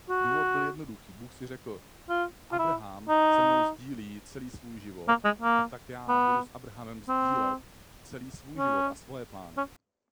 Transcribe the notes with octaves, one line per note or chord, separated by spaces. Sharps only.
F#4
F4
F4
E4
D#4
A#3
G#3
A#3
B3
C4
C#4
C#4